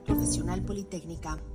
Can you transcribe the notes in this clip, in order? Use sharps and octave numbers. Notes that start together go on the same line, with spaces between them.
D1 B1 A#2 D4